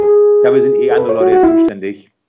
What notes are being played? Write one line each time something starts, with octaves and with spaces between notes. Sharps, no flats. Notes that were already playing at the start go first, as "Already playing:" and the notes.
Already playing: G#4
A4
B4
C#5
F#4
F#4
E4